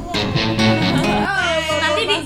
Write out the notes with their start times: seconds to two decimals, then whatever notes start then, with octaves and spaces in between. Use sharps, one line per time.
0.14 G#2 C5
0.36 A2
0.59 A2 F#4
0.82 F#2
1.04 G#3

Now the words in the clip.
oh. Ah, Nanti